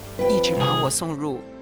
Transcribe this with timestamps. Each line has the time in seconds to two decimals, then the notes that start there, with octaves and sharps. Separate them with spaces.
0.19 F2 B4 G5
0.57 C2 G#4